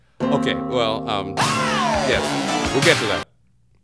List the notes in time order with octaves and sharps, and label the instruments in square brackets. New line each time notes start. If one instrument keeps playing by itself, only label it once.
[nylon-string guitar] D#2 C4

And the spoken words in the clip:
Okay, well, um, yes, we'll get to that.